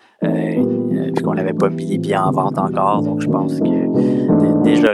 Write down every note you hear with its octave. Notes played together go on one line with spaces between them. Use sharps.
E3 A3 C4 D#4
A#2 G3 B3
C3 E3 G3 B3
G#2 E3 A3 D4 F#4
G2 E3 G3 B3
A2 E3 G3 C4 F4
C#2 C3 D#3 G3 B3
E2 B2 G3
A2 E3 A3 D4
D#3 F#3 A#3 C#4
C3 F3 A3 C4 D#4
C#2 B2 G#3 B3 D4
G#2 E3 A3 D4
D2 D3 F3 A#3 D4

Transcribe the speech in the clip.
puis qu'on n'avait pas mis les billets en vente encore. Donc, je pense que déjà